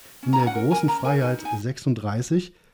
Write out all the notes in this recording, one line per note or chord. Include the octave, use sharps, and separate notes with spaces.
C#4
A#5
C#4 G#5
F#5
A#4
A#4 G#5
C#4 A#5
A#4 G#5
D#4 G#5
D#4
G#5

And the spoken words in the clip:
in der großen Freiheit 36,